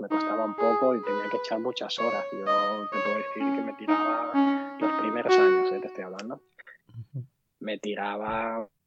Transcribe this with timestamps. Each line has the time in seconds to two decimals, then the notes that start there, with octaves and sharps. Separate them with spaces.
0.11 D#4
0.59 G#4
1.05 B4
1.99 C#5
2.46 D#5
2.93 C#5
3.41 C#4
3.88 D#4
4.34 C#4
4.82 D#4
5.29 F#4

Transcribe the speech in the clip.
Me costaba un poco y tenía que echar muchas horas. Yo te puedo decir que me tiraba los primeros años, ¿eh? te estoy hablando. Me tiraba